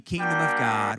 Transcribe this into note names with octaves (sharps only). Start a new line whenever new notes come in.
G3 A#3 D4 F#4 G5